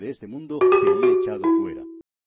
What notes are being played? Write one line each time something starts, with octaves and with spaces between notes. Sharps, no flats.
F#4
G4
G4
F#4
E4